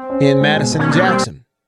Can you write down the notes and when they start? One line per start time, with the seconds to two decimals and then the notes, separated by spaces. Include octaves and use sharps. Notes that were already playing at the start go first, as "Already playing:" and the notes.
Already playing: C4
0.10 C#4
0.25 G#4
0.41 G#3
0.55 B2
0.71 B2
0.79 C#4
0.88 A#3 D4
1.03 G3 C4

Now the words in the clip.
in Madison and Jackson.